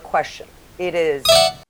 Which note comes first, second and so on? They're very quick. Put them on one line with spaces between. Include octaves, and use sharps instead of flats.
D#6 E5 D5 F#5